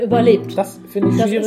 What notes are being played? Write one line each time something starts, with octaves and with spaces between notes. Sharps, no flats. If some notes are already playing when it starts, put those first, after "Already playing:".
A#2 F#3 B3 E4 G4
A#2 F#3 B3 E4 G4